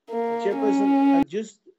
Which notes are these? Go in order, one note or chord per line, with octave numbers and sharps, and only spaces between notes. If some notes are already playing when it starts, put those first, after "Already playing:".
A#3
C#4